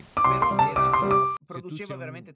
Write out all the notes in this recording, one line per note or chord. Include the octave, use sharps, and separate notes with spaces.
D6
C2 C6
C6
C3 G3
A5
C2 D6
C6
C3 G3
D6